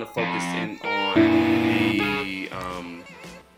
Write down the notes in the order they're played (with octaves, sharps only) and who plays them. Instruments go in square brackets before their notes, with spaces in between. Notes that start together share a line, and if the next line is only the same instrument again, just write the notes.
[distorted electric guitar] F2
A#4
[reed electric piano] F#2 D4 E4 [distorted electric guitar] A#2 B3
[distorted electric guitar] G#4 F5